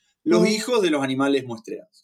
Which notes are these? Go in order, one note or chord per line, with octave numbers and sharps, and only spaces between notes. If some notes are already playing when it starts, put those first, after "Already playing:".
A3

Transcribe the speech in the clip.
los hijos de los animales muestreados.